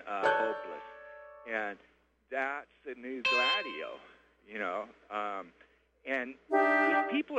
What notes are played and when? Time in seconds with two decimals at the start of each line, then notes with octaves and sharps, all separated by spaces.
0.23 A4 C#5 D5 A5 F#6 G6
3.26 C5
6.50 D4 D#4 G4 E5